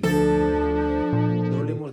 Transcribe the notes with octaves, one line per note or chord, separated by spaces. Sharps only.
D2 F3 D4 A4
A#2